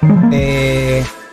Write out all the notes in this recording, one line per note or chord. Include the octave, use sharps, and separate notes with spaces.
D#3
G#3
F3
A#3